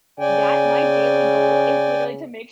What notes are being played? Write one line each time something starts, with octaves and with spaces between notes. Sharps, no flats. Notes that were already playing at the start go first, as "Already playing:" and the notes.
C#3 D5 G5 G#5